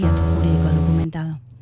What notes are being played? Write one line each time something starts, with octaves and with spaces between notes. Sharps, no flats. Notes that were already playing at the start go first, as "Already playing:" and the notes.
F#1 E2